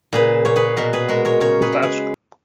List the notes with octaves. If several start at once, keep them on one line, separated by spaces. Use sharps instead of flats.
A#2 G#4 B4
A#2 C#5
G#4 B4
B2 F#4 A#4
G#4 B4
G#3 F#4 A#4
A#4 C#5
C#3 A#4 C#5
G#4 B4
G#3
G#4 B4